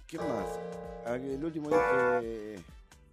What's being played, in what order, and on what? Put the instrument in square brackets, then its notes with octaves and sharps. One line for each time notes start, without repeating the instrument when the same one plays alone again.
[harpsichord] F2 A#2 B5
[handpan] B4 [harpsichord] D5 F#5 G#5 [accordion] F5 A5 C#6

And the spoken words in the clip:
¿Quién más? Ah, El último dije.